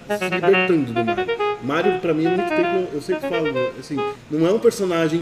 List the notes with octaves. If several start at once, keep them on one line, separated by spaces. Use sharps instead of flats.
G#3
F#3
F#3
F3
F#3
F4
F4
F#4
A#4
G#4
F#4
F#4
F4
D#4
F4
D#4
C#4
A#4
A#4
C5
G#4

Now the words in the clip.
se libertando do Mario. Mario, pra mim, há muito tempo, eu, eu sempre falo, assim, não é um personagem